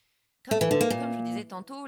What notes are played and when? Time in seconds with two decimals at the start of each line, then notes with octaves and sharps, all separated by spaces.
0.51 A3
0.61 E3
0.71 D3
0.81 A#3
0.90 A#2